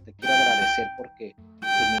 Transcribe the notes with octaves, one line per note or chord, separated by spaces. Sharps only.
G5
G5